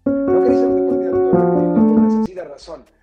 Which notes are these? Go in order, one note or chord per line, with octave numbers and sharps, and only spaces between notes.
C#4
F#4
C#4
F#4
C#4
F#4
F3
D4
A3
A3